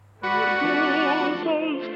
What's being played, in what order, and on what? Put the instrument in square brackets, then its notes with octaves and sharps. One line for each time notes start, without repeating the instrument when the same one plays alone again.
[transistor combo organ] F#4 [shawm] B4 [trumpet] D5 [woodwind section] B5 C#6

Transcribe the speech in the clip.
Nur du sollst